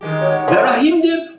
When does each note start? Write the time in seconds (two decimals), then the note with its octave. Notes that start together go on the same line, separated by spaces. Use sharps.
0.01 D#3 G#3 G4
0.21 D#4 F#4 C#5
0.48 F3 G3 A5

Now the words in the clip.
ve rahimdir.